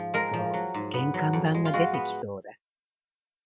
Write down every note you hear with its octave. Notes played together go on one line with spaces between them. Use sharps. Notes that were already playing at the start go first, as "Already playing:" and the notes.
Already playing: G#2 F3
G#3 A#4
F3
F#3
G#2
B3
F#3
F2
G#3
F4
G#3 F#4
B3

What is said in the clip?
と玄関板が出てきそうだ。